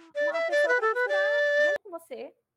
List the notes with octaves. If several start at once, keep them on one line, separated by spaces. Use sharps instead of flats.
D5
E5
D5
B4
A4
B4
D5